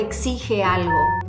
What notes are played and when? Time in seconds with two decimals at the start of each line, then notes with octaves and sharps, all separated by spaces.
0.10 C#2
0.43 A2
0.87 F1 A#5 A6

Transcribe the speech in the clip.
exige algo.